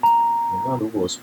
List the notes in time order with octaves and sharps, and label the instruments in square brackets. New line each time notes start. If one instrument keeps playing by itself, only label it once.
[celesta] A#5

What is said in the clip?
那如果